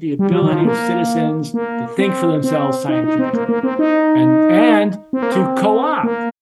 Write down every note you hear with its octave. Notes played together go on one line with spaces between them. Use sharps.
G3
F3
D#3
F3
A#3
A#3
C4
C4
D#4
D#4
C4
A#3
A#3
C4
D#4
C4
A#3
C4
A#3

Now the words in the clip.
the ability of citizens to think for themselves scientifically and and to co-opt